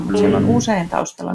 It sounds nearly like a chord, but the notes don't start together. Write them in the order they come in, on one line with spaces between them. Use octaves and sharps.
G2 G#3 G3 D3 B2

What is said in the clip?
mutta siellä on usein taustalla